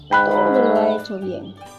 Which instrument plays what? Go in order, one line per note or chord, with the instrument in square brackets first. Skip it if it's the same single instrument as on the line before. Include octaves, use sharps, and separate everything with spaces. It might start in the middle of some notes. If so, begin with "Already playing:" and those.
[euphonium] G#2 [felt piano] G5 B5 F#6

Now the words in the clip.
todo lo ha hecho bien,